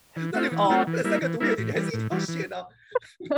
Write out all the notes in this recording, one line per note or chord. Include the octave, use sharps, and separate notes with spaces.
E3
A3 C4 F4
E3
A3 C4 F4
E3
G3 A#3 E4
E3
G3 A#3 E4
A2
E3 G3
A2
E3 G3
E3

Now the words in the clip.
那你们就是三个独立的点，你还是一条线啊。